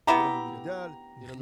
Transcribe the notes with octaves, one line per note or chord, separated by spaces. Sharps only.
B3 E4 G4 A#5